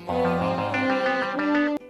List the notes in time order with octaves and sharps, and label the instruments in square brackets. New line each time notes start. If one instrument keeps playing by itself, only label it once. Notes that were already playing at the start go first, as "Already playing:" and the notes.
[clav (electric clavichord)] F2 [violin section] B3
[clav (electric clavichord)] F3
[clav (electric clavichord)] G#2 [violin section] C4
[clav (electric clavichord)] G#2
[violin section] C4 [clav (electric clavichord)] D4
[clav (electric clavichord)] G3
B3
G3
[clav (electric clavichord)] G3 [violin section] D4
[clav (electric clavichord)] B3